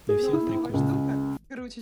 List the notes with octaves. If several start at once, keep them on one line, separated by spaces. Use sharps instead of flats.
G#4
E4
C#2